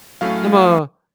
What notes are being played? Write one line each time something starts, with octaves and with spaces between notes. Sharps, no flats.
A2 F#3 A3 C#4 F5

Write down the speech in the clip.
那么